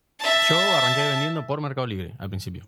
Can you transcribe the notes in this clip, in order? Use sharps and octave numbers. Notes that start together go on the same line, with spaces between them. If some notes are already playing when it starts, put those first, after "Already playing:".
E5 A5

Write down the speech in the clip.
Yo arranqué vendiendo por Mercado Libre al principio.